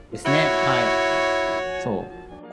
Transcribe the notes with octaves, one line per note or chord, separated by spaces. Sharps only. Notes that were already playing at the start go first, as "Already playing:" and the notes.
E4 F#4 C#5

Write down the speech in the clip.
ですね。はいそう。